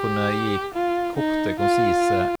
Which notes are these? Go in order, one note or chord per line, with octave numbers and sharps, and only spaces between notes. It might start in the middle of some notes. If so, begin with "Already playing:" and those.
Already playing: G4
F4
D#4
F4